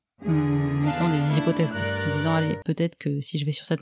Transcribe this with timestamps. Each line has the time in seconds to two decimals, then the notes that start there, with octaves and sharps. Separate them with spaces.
0.23 E2 D3 G#4
0.82 B3 D4 F5
1.30 A3 D4 E4
1.73 G2 A#4 D5 F#6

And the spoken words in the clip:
en, mettant des hypothèses, quoi, en disant allez, peut-être que si je vais sur cette